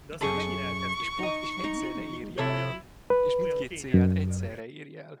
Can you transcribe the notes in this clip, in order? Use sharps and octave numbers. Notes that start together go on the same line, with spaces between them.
F#2 G#4 A4 C#6
D#4 D#5
D#4
C3 E4 A4 C#5
B4
F#2